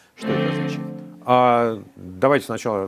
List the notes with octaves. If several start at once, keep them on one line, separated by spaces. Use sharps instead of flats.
D3 F3 A3 C4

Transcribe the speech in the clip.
что это означает? А, давайте сначала.